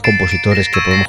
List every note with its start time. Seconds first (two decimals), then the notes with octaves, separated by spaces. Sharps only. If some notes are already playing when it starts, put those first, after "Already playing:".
0.04 A6 C7 D7 E7
0.31 D7
0.51 A#6 E7
0.74 C#6 E6 G#6 D#7 E7
0.91 A#6 C7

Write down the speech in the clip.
compositores que podemos